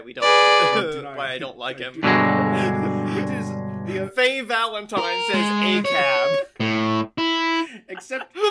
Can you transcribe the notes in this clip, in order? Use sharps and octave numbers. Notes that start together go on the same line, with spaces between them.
G#4 B4 D5
G2 B2 D3 D#3 F#3 G#3
A#4
G#3
C#5
A2
E4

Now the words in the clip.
we don't We do not- why I don't like him. do not get along which is the uh, Faye Valentine says a cab. except